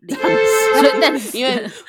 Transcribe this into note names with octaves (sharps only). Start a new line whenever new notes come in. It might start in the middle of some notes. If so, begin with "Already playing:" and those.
A4 C5